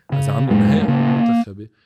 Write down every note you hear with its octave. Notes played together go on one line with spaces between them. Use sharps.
C#3
F#2 G#3
G#3
C#3 A#3